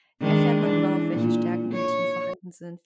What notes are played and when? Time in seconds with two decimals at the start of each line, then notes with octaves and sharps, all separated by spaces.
0.20 D#3 G#3 D4
0.60 E3 D4
1.12 A#2
1.72 C#5